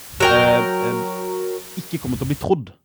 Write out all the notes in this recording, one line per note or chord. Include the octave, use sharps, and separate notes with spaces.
F#3 A#4 G5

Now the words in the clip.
eh, eh, ikke kommer til å bli trodd.